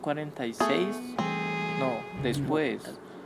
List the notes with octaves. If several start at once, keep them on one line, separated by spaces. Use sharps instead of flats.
A3 B3 G#4
E3 G3 A3 C4 G#4
D1 G1 C#3